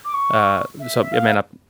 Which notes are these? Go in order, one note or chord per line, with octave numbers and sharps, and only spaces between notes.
D6
C#6
E5
E5
F5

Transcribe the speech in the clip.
Uh, så jag menar,